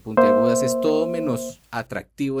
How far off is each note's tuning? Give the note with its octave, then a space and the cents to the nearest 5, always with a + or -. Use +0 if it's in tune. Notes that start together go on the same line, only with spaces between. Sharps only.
A#3 +25 C5 +0 E5 +0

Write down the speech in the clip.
puntiagudas, es todo menos atractivo